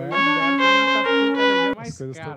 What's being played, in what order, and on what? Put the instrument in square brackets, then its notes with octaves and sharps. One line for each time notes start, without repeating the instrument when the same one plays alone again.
[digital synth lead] C#4 [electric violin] C#5
[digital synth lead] D4
C#4
[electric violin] C5
A#4
B4